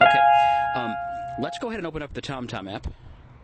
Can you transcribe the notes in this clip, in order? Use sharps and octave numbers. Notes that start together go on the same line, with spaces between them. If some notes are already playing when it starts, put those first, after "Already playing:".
F5 G#5